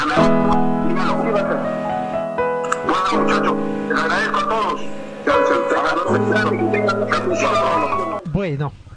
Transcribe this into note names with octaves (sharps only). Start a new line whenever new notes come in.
E3 G#3 B3 E5
G#5
F#5
C#5
C#5
D#5
G#5
F#5
E5
B4
D#3 G#3 C#4
C#5
B4
A2 G#3 B3
F#5
E5
D#5
C#5
B4
E5
D#5
E5
B5
C#6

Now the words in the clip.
Así va a ser. Bueno, muchachos, les agradezco a todos. Bueno.